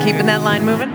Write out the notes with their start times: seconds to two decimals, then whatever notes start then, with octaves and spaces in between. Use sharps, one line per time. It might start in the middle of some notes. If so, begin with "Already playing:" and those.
Already playing: C3 D#3 G#4
0.19 F#4
0.47 A2 E3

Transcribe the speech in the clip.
keeping that line moving?